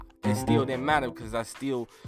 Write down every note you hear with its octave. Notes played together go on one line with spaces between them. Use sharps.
G#2
C3
A#2
E2
E2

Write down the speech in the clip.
it still didn't matter because I still